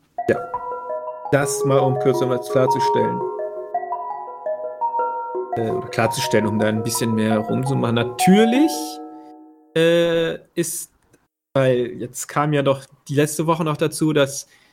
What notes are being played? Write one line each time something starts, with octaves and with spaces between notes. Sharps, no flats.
F5
B4
B5
B4
D#5
B5
G#5
G#4
G#4
F#5
D#5
F4
D#5
G#4
A#5
G#4
B4
F#4
D#5
F#4
F5
B5
G#5
B4
D#5
B4
A#5
B4
B4
F#4
F5
F#4
B4
A#5
D#5
F4
F5
A#4
B5
A#4
F5
B4
G#5
B4
F#4
F#5
D5
D#4
A#4